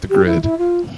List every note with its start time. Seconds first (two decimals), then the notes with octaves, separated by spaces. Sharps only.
0.10 G4
0.26 E4
0.42 E4
0.58 F4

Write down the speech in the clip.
the grid.